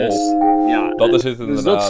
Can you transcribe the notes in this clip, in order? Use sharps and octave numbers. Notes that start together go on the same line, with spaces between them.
D#4 G#4 C5 F5
D#4 G#4 C5 G5
F4 C5
F4 C5